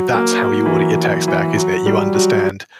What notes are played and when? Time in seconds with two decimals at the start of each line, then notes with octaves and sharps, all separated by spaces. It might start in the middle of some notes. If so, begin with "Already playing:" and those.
Already playing: F#3
0.14 A#3
0.43 F#3
0.66 E3
0.71 F#3
1.00 F#3
1.28 E3
1.57 F#3
1.86 G3
2.14 F#3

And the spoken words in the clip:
That's how you audit your tech stack isn't it? You understand